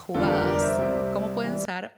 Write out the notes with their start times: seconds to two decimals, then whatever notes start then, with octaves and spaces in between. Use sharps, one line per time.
0.14 F1 E2 D3 G3 F4 A4
0.26 A4
0.30 G4 A#4
0.46 A#4 D5
0.62 C5 E5
0.78 C2 C3 G3
1.43 E3 G3